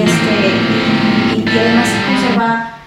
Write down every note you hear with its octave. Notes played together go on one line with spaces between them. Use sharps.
A2 F3 A#3 C4
G3 A4
G3 G#3